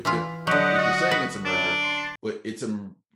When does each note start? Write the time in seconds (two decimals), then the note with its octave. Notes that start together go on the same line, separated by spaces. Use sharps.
0.05 E3 E4 F4
0.47 D3 F#3 G4 D#5 F#5
0.77 F#4
1.11 B4
1.45 F#2 F#3 D4
1.82 C6